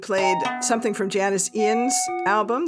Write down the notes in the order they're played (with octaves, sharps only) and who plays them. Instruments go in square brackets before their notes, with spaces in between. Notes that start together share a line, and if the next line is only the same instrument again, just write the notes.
[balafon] D#5 G5 [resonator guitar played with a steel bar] A#5
[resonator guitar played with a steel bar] B3
[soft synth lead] F#5
[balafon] F4